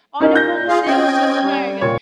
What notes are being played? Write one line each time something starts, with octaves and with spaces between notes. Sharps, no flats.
A#2 C#4 D#4 A#4
G6 A#6
F4 G#4 F5
C4 C#4 D#5 G5 G#6
G3
A#2 C#5